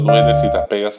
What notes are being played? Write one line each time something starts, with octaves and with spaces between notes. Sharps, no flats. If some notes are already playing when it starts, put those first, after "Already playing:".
Already playing: D3
D5 F5
D2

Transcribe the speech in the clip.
duele si te apegas